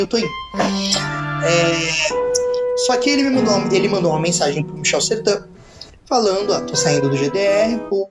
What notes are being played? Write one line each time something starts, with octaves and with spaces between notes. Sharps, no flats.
C6
G3
D3 D4 E4 F5 A5
B4
D#3 F3 F#3 G#3 A#3 B3
D3 B3 C#4 E4 G4
B4 C5
B3 C4 E4
E3 G#3 D#4